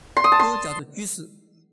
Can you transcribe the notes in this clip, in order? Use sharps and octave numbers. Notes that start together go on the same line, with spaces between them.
C6
D#6
A5
C6